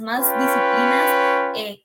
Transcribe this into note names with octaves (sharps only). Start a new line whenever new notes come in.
C#4 F4 B4 C#5 G5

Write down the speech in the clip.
más disciplinas eh,